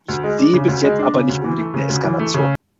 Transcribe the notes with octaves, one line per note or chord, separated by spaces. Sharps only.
D2
G#3
D4
C#3
D2
G#3
D4
C#3
D2
E3
A3
C#3
D2
E3
A3
C#3